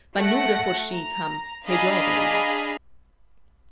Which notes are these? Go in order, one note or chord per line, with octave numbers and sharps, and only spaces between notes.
A3 F#5 A#6
A#5
D4 G#4 D#5 F5 A#5 B5